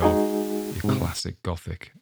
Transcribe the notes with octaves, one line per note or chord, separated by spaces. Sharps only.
G#3 D#4 F#4 G#4
G#2 C3